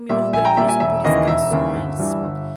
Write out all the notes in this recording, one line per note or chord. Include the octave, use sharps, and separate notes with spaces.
A#2 G3 E5
A#1 E5 G#5
G5 A#5
A#2 G3 E5
E5 G#5
E1 E5
D#2 C#3 E3 A#3 D#5
E1 E5
D#2 C#3 E3 A#3
G1
G2 E3 G3
G1